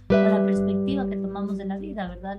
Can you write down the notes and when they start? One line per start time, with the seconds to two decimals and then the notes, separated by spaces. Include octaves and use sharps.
0.10 G3 B4 E5